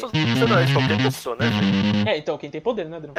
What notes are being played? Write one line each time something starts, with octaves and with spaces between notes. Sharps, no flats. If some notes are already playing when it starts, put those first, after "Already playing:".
D#3
A#2
C3
A#2
C3
C#3
C3
G#2
C3
A#2
G#2
G2
G2
G#2
G#2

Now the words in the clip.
só os heróis, qualquer pessoa, né, velho? É, então quem tem poder, né, Adriano?